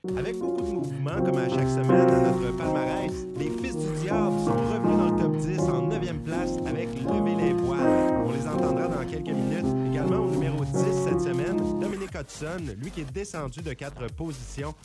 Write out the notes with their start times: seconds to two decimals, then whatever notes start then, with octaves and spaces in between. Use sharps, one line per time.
0.04 F#3
0.41 C#4 F4
0.78 C#3
1.15 F#3 C4 F4
1.52 C3
1.89 F#3 C4 F4
2.26 F#3
2.63 C4 D#4
2.99 F#3
3.36 A#3 F4
3.73 D#3
4.10 G#3 C#4 F4
4.47 A#2
4.84 F3 G#3 D#4
5.21 D#3
5.58 F#3 C#4 F4
5.94 A#2
6.32 F3 C4 D#4
6.69 A#2
7.05 G#3 C#4 F4
7.42 F3
7.79 C4 D#4
8.16 A#2
8.52 F#3 C4 F4
8.89 F3
9.27 G#3 C4
9.63 C3
10.00 F#3 C#4
10.37 C#3
10.74 F#3 C#4
11.11 F3
11.47 G#3 D#4